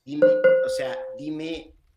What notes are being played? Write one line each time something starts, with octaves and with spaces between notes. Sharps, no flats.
C5
C5